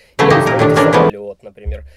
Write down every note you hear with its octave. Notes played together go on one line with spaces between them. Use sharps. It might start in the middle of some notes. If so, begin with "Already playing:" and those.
C#3 E3 F#3 A3
A3 A#3 D#4 G4 D#5 G5
A#2 A#4
A2 D#3 D4
A2 E3 C#4 D4 A#4 D5
E3 F3 G#3 A3 B3